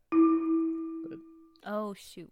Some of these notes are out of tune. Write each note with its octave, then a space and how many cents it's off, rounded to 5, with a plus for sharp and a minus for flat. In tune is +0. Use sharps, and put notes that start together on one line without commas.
E4 -20